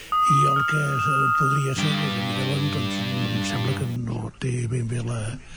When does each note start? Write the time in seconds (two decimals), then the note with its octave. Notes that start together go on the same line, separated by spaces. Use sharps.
0.12 D#6
0.56 F6
0.99 E7
1.77 G2 G4